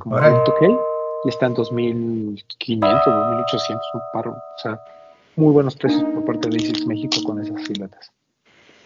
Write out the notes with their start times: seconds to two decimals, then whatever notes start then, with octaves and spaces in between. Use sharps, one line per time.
0.20 A#4 D#5 C6
2.82 D5 E5 F#5 B5 D#6 E6
5.86 A#3 D4 D#4